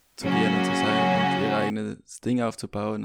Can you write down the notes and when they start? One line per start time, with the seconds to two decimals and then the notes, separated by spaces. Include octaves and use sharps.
0.22 C#3 F#3 A#3 C#4 F#4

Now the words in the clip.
zu, gehen und zu sein und ihr eigenes Ding aufzubauen.